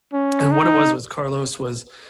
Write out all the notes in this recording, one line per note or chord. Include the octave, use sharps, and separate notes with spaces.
C#4
D#4